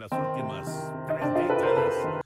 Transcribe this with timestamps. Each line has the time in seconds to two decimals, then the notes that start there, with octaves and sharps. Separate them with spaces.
0.12 D#3 C4
0.39 C3
0.67 D#3
0.94 C3
1.10 D#4
1.21 C3 C4 D4
1.35 D#4 F4
1.49 C3 A4 B4
1.63 A#4 C5
1.76 C3 A4 B4
2.04 D#3